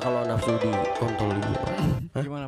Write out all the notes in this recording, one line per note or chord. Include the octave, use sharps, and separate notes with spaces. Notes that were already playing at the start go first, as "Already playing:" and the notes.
B2 E5
B2
C5
A3 D5
B4
C4 G4
G4
E3 A4
G4
E3 F4
D4
A3 D4
C4
C4 D4
F4